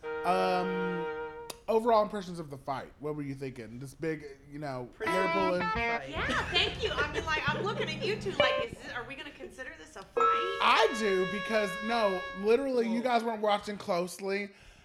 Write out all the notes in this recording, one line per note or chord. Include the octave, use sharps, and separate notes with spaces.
D#3 A#4
E4
A4
A#3
F1 B1 E2
C3 F#3 G#3
C5 D5
A#4 C#5 E6